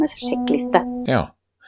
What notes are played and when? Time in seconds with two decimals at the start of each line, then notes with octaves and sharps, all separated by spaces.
0.23 B3
0.70 B3